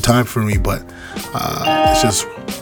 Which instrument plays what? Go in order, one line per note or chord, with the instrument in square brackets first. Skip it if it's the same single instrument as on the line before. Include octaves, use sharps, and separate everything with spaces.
[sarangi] D#4 [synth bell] G5 F7